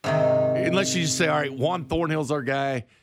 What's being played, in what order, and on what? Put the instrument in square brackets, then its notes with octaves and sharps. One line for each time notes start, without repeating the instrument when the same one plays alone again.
[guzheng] G#2 C3 D#3